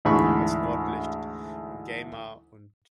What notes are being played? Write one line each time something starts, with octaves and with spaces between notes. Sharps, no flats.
D2 G#2 E3 B5 C#6